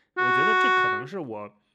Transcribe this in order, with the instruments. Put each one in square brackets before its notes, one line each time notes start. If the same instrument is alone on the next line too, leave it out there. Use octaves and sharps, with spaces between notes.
[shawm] F#4